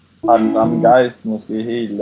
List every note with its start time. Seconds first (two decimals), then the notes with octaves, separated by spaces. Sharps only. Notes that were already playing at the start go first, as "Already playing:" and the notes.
0.23 E4
0.44 C#4
0.63 E3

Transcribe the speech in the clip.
har den samme gejst måske helt.